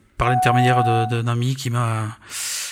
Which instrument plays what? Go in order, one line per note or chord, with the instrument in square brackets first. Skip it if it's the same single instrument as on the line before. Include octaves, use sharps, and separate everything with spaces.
[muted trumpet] F#5